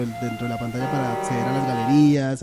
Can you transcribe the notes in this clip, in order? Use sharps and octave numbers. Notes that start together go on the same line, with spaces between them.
F5
D#3 F#3 G3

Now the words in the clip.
del, dentro de la pantalla para acceder a las galerías,